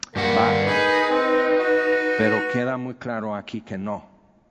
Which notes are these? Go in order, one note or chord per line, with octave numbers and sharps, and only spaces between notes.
G2 A#3 G4 F#5
D#4 G#4 B4 G#5 B5
C4
F#4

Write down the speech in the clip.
va, pero queda muy claro aquí que no.